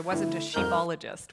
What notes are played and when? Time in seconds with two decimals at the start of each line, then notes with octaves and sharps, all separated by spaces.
0.11 G2 D3 A3 E4
0.54 F2 G#2 G3 D#4 A#4 G6